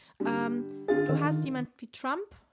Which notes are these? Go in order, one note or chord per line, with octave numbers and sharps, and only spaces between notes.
D3 G3
D3 F4 G#4 A6
D#3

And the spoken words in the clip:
ähm, du hast jemanden wie Trump,